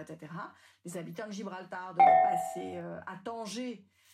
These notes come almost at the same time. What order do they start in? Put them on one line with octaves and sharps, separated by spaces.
G5 F#5 E5